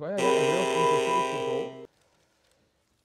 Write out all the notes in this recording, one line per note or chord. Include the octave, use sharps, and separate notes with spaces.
C3 G#4 A#4 B5